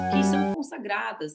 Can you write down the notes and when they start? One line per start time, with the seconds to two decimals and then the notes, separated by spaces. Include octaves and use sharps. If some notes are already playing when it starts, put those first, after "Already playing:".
Already playing: F#2 F#5 G#5
0.12 G3
0.35 G5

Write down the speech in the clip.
que são consagradas,